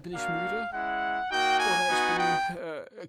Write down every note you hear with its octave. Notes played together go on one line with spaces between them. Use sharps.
A#3 D4 F#4 F5
G#3 C#4 E4 F#5
A#3 D#4 F#4 G5
G#5
B3 D#4 F#4
G5